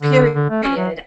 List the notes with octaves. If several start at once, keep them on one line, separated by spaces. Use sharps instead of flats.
D3
D3
A3
C#4
F#3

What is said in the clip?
Period.